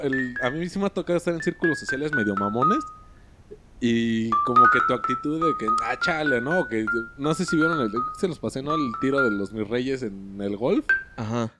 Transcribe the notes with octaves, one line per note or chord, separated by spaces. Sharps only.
A6
A#6
G#6
A6
A6
G#6
G6
F#6
E6
D#6
D6
D#6
F#6
F6
E6
E6
D#6
D#6
E6
F6
F#6
F#6
F6
E6
F6
F6
E6
D#6
D6
E6
E6
F6
G6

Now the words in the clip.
El, a mí sí me ha tocado estar en círculos sociales medio mamones. Y como que tu actitud de que, ah, chale, ¿no? Que no sé si vieron el, se los pasé, ¿no? El tiro de los mis reyes en el golf. Ajá.